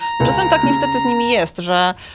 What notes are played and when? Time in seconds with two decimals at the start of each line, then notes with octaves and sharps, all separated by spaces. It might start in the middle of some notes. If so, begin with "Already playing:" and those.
Already playing: A#5
0.20 C#2
0.63 C#3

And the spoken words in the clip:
no czasem tak niestety z nimi jest, że,